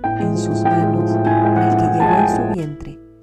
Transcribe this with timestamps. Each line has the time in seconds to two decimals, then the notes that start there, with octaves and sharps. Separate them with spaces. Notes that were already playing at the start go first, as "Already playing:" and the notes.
0.04 A2 G5
0.20 G#3
0.35 F3
0.50 A2
0.65 A2 G5
0.81 G#3
0.95 F3
1.10 A2
1.26 A2 G#5
1.41 G#3 G5
1.56 F3 F#5
1.72 A2
1.87 A2
2.00 G#3 A5
2.08 G#5
2.17 F3 G5
2.33 A2